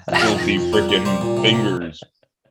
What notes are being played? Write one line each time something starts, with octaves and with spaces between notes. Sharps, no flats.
F2
G4
G#4
D#3
G#4
F2
F2
G3 A#4
A#3
G3 C5
A#2
C3
A#3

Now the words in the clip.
filthy freaking fingers